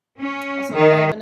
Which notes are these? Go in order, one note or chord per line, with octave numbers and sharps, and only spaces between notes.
C#4
D#3